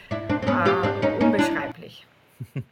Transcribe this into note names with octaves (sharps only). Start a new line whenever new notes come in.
D4 E4
C4 D4
C4
B3 C#4
F4 G4
C4 D4
C#4 D#4
C#4 D#4
D4 E4